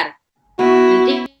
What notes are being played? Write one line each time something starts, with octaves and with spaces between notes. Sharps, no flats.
B3 E4 F#4